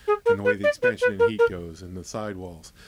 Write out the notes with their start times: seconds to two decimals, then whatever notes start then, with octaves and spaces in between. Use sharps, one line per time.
0.07 G#4
0.25 A#4
0.44 B4
0.63 D5
0.82 B4
1.01 B4
1.19 A#4
1.38 A#4